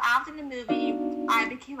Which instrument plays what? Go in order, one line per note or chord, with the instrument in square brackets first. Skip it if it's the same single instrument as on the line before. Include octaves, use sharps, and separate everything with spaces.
[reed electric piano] B3 D4 D#4 F#4 D5 F5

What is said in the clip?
after the movie, I became